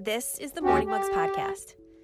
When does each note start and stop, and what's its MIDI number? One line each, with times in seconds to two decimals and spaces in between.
0.63 0.80 39
0.63 0.80 61
0.63 0.80 66
0.63 0.80 67
0.85 1.51 67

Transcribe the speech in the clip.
This is the Morning Mugs Podcast.